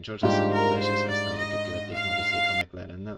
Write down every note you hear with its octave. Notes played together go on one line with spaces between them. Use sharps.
G#2 G3 D4 F4 G4
A#4
C5
D5
D#5
F5